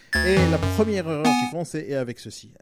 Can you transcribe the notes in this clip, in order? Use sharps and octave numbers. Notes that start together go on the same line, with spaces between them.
D2 G#6 A6
F2 E3
F#2
B3 F#5 G#5